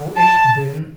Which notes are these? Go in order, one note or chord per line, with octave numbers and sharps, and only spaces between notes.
A5